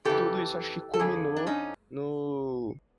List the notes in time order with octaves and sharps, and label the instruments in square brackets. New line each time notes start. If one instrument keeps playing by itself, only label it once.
[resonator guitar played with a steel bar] F2 C#3 E3 G4 A4
A4
F2 D3 F3 G#4
D4
C#4 D#4